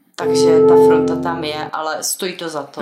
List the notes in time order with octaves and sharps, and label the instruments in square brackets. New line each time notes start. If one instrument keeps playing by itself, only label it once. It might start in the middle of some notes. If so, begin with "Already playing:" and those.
[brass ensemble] F2 C3 D#3 A4